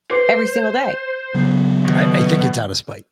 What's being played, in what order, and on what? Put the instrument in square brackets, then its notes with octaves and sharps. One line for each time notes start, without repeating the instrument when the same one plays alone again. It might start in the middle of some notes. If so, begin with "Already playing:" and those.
[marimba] B4 D6 [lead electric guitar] C5
[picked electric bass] C#3 F#3 B3
[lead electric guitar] B2 [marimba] D#3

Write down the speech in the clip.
every single day. I, I think it's out of spite.